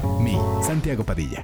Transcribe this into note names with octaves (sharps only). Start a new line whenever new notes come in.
F#2 A2 C#3
F#2 A2 F#3 A3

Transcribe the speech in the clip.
mí, Santiago Padilla.